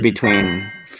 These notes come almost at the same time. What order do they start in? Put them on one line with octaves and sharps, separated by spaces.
A#6 C7 G6 F#7